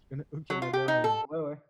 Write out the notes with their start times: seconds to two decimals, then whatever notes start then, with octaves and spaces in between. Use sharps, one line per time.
0.50 F#3
0.62 F4
0.73 G4
0.88 D#4
1.04 A4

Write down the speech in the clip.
au, au, Canada et ouais, ouais.